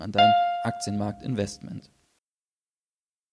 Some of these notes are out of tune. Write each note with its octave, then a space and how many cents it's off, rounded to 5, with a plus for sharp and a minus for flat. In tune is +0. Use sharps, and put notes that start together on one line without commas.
F5 +5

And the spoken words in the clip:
an dein Aktienmarktinvestment.